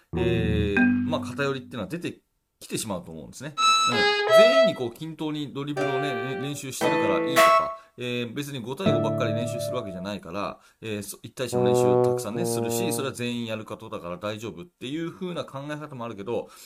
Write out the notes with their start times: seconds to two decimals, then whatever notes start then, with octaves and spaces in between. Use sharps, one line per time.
0.13 E2 A#2 F#3
0.77 G2 B3
3.59 E6
3.95 G#4
4.29 E5
5.77 G4 D5 F5
6.81 E3 A3 B4 D#5
7.37 E5 C#6 E6
8.86 A2 D3 A3 D5 E5
11.53 B2
12.33 A#2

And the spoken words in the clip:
えー、まあ、偏りっていうのは出て来てしまうと思うんですね。うん。全員にこう均等にドリブルをね、練習してるからいいとか、えー、別に5対5ばっかり練習するわけじゃないから、えー、1対1の練習をたくさんね、するし、それは全員やることだから大丈夫っていう風な考え方もあるけど、